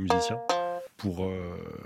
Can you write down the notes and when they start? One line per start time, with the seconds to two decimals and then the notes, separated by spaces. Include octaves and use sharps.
0.10 A#3
0.49 F3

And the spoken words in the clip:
musiciens pour euh,